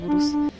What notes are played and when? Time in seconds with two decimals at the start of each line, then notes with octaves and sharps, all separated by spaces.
0.08 D4
0.33 D4